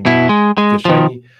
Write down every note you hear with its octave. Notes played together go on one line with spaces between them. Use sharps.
B2 E4
G#3
G#3
D#3 F3